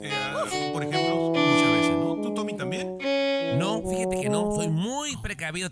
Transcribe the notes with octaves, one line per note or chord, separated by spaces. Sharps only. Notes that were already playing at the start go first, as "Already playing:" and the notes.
Already playing: G#2
G#4
D3 F#4
E3 F#4
D4
G#3
F#3
C#4
E3
F#3
G#3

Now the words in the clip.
Eh, ah, por ejemplo, muchas veces, ¿no? ¿Tú, Tommy, también? No, fíjate que no. Soy muy precavido.